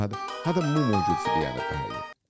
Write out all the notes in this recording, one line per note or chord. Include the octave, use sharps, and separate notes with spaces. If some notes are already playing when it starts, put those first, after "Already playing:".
G4
B4 D#5
A#4
E5 G5
C#5
G#5 D#6
G4
A#4 D#5 G#5
E4
G4 A#4
A#4
D#5 A#5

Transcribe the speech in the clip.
هذا هذا مو موجود في الديانة البهائيه